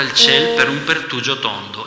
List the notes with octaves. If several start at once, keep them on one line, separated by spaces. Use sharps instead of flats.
A#3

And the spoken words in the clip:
il ciel per un pertugio tondo.